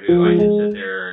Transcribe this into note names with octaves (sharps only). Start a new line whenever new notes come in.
F3
G#3
G#3